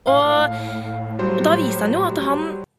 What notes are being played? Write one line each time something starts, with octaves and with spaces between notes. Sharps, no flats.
A2 F5
F#3 G3 C5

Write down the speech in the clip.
Og, og da viste han jo at han